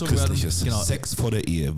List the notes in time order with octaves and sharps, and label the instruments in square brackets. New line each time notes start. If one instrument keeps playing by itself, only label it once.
[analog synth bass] F2